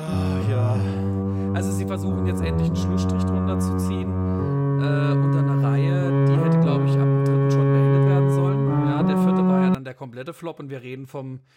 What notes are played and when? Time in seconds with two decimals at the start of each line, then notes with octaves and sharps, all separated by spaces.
0.09 F#2
0.42 A2
0.75 G2
2.07 F#2
2.41 E2
2.74 F#2
4.06 F#2
4.39 C#3
6.03 C#3
6.37 E3
6.70 C#3
8.68 D3
9.01 F#3